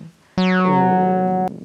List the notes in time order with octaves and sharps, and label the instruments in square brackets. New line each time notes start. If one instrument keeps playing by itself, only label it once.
[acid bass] F#3